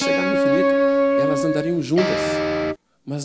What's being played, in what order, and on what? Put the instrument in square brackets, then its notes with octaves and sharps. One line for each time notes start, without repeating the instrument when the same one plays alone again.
[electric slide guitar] C#4 [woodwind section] C#5
[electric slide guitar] D#4 G4 D#5